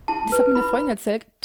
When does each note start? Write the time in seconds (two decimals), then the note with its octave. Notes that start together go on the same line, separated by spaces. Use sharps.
0.08 E4 A5
0.32 B4
0.55 E4 B5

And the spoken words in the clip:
Das hat mir eine Freundin erzählt,